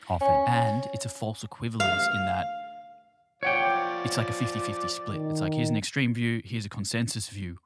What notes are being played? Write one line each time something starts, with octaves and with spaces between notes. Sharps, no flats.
C#4
F5
F3 C#5 D5 F#5 G5
D#3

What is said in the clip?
often. And it's a false equivalence in that it's like a 50 50 split. It's like here's an extreme view, here's a consensus view.